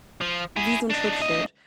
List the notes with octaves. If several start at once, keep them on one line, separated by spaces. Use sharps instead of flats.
F3
E4 G#4
D4 D#4
D2 D#5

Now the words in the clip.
wie so ein Schutzschild.